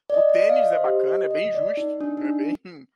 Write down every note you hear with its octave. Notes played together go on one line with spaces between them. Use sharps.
D5
D#5
D5
D#5
F5
D#5
C5
G4
D#5
D#5
D5
D#4
D4
D#4
D4